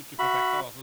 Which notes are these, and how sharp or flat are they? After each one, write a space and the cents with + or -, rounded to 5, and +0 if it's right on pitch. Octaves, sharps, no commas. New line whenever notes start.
F#4 +0 E5 +30 B5 +0